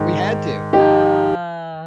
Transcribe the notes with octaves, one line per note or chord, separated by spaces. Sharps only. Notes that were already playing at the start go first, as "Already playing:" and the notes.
Already playing: G#2 D#3
D#4 G4